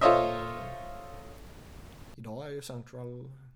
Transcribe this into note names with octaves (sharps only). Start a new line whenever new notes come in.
F4 A4 C5 C#5 D#5 E5